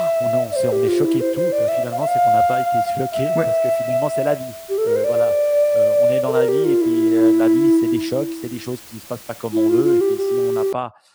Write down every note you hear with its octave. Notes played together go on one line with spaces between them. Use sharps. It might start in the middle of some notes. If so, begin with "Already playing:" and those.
Already playing: E5
D5
C5
G4
F4
E4
C5
C5
D5
E5
F5
E5
F5
E5
G4
A4
A#4
C5
D5
A4
A#4
G4
F4
E4
E4
F4
F4
G4
G4